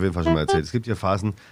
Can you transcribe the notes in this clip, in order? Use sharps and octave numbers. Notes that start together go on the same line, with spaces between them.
E4
G4